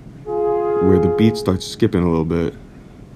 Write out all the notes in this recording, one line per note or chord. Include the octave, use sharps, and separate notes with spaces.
F4 G#4